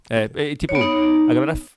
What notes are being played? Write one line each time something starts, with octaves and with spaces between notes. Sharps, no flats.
C#5
B3
D#4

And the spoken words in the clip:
É, é, tipo, a galera.